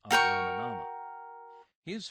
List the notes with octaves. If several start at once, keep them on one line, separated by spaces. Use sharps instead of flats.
F#4 A#4 G5 C#6